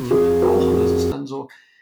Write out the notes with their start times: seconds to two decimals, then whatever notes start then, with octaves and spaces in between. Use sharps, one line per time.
0.10 F2 F4 G#4
0.42 F#4 A#4
0.58 F2
0.74 F4 G#4